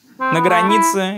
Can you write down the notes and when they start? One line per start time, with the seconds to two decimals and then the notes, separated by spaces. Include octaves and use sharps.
0.21 C4
0.35 B3
0.49 A3
0.69 E4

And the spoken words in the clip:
на границе.